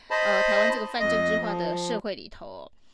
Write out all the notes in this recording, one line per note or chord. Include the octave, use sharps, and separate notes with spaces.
C5 D#5 A5 B5
F2 D#5
F3